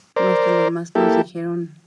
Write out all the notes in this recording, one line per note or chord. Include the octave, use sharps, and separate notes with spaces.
A#4 C5 D5
A#3 E4 G4 A4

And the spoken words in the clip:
nuestras mamás nos dijeron